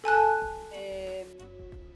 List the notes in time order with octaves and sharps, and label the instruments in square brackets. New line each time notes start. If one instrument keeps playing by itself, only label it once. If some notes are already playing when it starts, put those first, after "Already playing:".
[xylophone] A4 G#5 A5 F#6